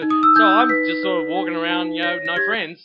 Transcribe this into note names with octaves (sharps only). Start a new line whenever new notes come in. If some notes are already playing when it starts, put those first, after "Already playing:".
D#4
D#6
E6
D#4 G6
B4 B6
B4
D#4
D#4
C#5 A#6
A#6
G4 G#6